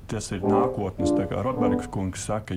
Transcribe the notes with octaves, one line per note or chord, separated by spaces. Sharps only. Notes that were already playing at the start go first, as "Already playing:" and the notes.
B2 G#3 D4 G4 C5
G2 D3 G#3 D4 F4
D3 G#3 B3